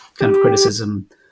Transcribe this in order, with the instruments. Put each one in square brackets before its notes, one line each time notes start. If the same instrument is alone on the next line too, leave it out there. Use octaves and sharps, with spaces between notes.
[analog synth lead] G4